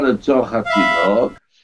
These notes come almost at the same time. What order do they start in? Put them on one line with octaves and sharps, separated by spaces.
F5 E5 B5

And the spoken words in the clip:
לצורך התינוק,